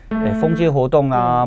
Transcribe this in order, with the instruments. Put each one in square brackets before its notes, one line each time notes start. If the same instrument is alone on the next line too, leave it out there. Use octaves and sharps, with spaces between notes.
[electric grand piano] A3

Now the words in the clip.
诶封街活动啊。